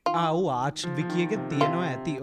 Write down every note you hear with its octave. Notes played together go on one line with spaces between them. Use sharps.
D#3 F4
F3
F3
D#3
C3
D3
C3 F4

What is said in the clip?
ආව් ආච් විකියක තියෙනවා ඇති.